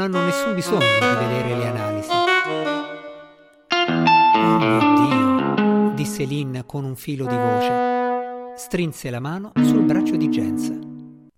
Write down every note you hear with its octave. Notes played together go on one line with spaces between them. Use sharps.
C#4
F3
C#5
B3
A3
B2
D#4
F4
F#4
D#3
D4
F4
E2
A5
A2
A2
D4
C4
C#2
G#3
B3
D3 B3 D#4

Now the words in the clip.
hanno nessun bisogno di vedere le analisi. Oh mio Dio, disse Lynn con un filo di voce. Strinse la mano sul braccio di Jens.